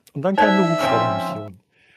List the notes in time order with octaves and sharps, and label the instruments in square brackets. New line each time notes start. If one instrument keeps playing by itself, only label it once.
[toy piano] D#4 C5 D5 [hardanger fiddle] E5
[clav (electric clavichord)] F3 C4 C#4